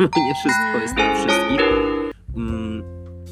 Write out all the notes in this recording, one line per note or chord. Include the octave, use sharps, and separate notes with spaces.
G5 A#5
B5 F#6 A#6 C7
C#4 E4 G#4 A4 C5 G#5
F4 C#5 A5 D#6 D7
D4 E4 G4 A#4 B4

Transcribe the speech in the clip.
bo nie wszystko mm, jest dla mhm. wszystkich. Mm,